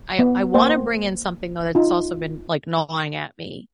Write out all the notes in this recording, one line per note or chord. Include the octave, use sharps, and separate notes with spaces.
B3
A#3 C5 F#5 G5
D#4 F4